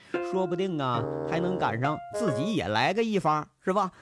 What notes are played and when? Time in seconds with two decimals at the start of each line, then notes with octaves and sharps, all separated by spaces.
0.14 F4 C5 F5
0.94 D#2 C#3
1.85 F5
2.13 G#3
2.28 C#5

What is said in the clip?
说不定啊，还能赶上自己也来个一发，是吧？